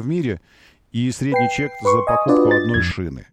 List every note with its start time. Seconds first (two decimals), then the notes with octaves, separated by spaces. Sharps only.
1.32 B4 G5 C7
1.85 B4 C6 C#6
2.07 D#5 G#5 D#6
2.28 D4 F4 F#4 B4 D5
2.51 A6
2.74 F2 G#6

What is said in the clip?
в мире и средний чек за покупку одной шины.